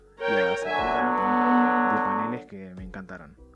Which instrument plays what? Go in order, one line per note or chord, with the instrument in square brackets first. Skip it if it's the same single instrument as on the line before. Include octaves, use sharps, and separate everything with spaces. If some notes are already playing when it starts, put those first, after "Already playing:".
[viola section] A#4 C#5 G5
[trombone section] D3 F#3 [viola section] E5 G#5
[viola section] B3